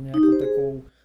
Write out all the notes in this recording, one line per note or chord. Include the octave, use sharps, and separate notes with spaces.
D#4
G4
C5
G#4